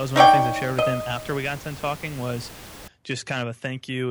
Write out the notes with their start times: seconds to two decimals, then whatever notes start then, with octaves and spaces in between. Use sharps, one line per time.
0.16 D#4 C#5 D5 G5
0.79 D#5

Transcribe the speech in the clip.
was one of the things I shared with him after we got done talking. Was just kind of a thank you.